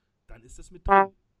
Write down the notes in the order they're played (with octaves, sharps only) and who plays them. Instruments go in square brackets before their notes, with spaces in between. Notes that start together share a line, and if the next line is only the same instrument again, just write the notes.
[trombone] G3